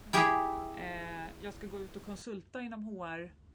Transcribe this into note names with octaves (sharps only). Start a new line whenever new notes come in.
E4 G4 G#4 E5